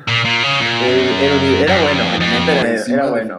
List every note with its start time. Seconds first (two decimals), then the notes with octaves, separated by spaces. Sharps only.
0.08 A#2
0.25 A#2
0.43 C#3
0.60 A#2
0.87 F#2
1.68 F#2
1.94 F2
2.20 F2